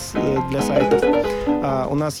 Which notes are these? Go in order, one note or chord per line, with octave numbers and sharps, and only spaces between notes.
G#3 B3 D#4
F3
G#3 B3 D#4
D5
G#3 G#4 B4
F#4 A#4
B3 D4 G#4 B4
A#4 D5
G#3 G#4 B4
B3 D4
G#3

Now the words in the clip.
э, для сайтов. У нас